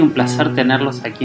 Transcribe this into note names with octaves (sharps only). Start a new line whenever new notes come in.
B2